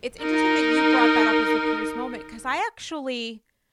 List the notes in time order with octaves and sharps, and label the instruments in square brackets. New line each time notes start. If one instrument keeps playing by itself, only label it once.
[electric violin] D#4 A#4